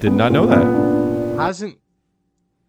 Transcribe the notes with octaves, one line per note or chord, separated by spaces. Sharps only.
B3
A#2
B3
D4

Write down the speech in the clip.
I did not know that. Hasn't